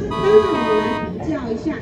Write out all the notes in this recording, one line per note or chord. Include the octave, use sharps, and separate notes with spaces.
A3 B5 D#6
D#4